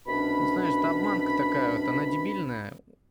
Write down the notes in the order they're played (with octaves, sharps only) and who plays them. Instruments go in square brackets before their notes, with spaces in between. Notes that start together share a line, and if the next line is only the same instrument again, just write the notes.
[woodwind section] C2 B2 C#4 D4 B5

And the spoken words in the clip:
знаешь, это обманка такая, вот, она дебильная.